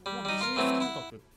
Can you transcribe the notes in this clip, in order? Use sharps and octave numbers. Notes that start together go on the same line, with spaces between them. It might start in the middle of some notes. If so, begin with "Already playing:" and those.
G3
G3 D#4
F4 A#4
E3 F#3 A3 C4
E4 F#5